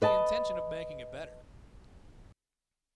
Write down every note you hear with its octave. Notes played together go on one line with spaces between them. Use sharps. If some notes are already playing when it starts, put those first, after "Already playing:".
B4 D#5 A5